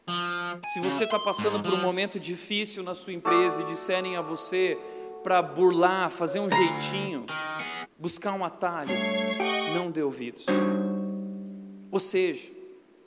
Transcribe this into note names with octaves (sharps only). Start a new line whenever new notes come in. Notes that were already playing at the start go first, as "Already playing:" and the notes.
F3
G#5
C#3
E5
C6
G#2
F3
A3 F#4 D5
C#5
D2 A#5 B5 C7
D#3
B3 G#4 C#7
G2 A3 C#5 G#6 C7
G4 D#5 F#5 C#6
G3 D4 D#4 F#4 C5 C#5